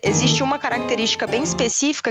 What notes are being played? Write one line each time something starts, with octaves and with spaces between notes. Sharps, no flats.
D#3 E3 A3 A#3 C#4 D4
A4
B3 C#4 G#4 B4 C5 D#5
A4
C3 F#3 C#4 G4 D5 F5
D2 F3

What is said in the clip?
existe uma característica bem específica